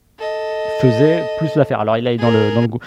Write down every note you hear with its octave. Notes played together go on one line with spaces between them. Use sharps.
A4 D#5
G#4 A#4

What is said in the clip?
faisait plus l'affaire. Alors il est dans le, dans le,